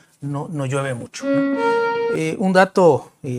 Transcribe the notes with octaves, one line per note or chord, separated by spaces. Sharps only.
C#4
A#4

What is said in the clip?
no, no, llueve mucho. un dato